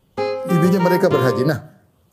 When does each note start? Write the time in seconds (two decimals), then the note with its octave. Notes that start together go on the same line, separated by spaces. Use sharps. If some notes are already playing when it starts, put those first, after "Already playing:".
0.18 C4 G#4
0.49 G4
0.64 G3
0.79 A#4
1.11 C3 F4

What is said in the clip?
Intinya mereka berhaji. Nah,